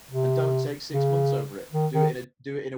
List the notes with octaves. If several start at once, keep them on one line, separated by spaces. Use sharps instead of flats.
C3
C#3
D#3
D#3